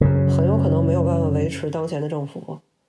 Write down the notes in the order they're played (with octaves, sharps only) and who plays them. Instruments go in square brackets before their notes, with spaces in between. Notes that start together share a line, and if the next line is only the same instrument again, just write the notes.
[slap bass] F#2 C#3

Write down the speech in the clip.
很有可能没有办法维持当前的政府。